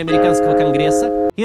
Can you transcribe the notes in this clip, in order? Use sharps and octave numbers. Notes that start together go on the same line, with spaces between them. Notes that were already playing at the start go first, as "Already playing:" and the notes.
D#4 G#4 C5 F5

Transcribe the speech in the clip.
американского конгресса и